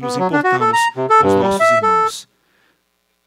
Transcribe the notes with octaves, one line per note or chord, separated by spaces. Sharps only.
B3
F#3
D4
F#4
A4
A#5
C3
A4
G2
G3
E5
A4